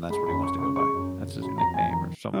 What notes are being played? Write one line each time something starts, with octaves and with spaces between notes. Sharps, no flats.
G#3 B5
F#2 B5
F#2 C#6
C#3 C#6
G#3 C#6
F#2
F#2
C#3
F#3 B5
F2 A#5
F2 G#5
D#3 A#5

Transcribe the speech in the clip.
That's what he wants to go by. That's his nickname or Well, something.